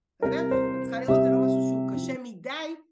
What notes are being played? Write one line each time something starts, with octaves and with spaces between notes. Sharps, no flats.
C3 G3 C4 E4 A#4
C5
C3 G3 C4 E4 E5
F3 C4 E4